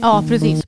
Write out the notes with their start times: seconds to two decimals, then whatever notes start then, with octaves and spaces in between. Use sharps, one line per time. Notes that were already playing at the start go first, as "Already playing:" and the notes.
Already playing: A#3
0.13 D#3
0.42 D#3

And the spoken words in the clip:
Ja, precis.